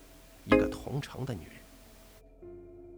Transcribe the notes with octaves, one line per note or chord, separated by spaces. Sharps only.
A1 C4 D#4 G#4 C5 D#7